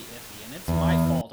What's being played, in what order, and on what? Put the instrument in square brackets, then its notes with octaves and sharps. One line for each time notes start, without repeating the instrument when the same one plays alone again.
[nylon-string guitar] E2